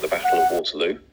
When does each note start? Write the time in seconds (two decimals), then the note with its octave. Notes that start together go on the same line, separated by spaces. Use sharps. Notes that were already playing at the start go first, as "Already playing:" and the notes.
0.24 F#5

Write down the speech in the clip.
the Battle of Waterloo.